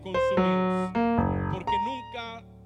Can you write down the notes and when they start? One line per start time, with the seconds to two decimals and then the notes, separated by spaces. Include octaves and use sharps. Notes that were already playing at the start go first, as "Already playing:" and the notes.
0.14 C5
0.37 F#3
0.95 A#3
1.18 F#1
1.67 A#5